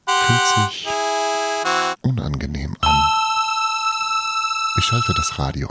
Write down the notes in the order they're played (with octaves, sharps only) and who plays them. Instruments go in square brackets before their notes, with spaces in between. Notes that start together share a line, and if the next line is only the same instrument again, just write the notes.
[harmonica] G4 F#5 C6
E4 G#4
E3 C4 F#4
[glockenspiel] A5 G7 [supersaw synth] E6